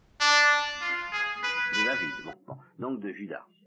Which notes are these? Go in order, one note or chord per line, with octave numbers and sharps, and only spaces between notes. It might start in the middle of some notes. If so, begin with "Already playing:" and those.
D4
F4
G#4
B4
B4